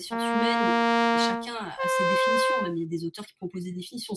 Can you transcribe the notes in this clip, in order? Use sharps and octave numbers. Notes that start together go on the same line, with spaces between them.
A#3
C5